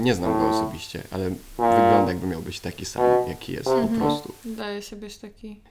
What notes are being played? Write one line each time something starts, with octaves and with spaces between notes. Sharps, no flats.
A2
A#2
B2
C3
D3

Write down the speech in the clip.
Nie znam go osobiście, ale wygląda jakby miał być taki sam, jaki jest Mhm. po prostu. Daje się być taki...